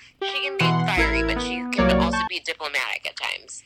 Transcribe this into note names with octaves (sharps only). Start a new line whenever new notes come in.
G4
B2 E3 F#5 C6
A1 E4 A#4 G#6
B3
C2 F#3 A#3 C#5 D5
A5 C#6 G6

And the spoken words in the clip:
she can be fiery, but she can also be diplomatic at times.